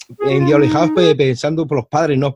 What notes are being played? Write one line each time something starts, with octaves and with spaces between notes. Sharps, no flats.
G#4
F#4
F4
D#4
G#4